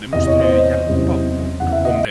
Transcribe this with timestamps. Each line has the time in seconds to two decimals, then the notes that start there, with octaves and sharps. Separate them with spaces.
0.13 E2 C3 E3 D#5
0.27 C#5
0.40 C5 D#5
0.87 E2 C3 F#3 C#4 E4
1.60 E2 C#3 E3 F#5
1.72 E5
1.85 D#5